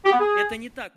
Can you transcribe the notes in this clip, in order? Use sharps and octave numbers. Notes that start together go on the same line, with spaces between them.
G4
B3
G#4